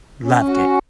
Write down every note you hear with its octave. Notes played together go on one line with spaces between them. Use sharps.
C#4
F#4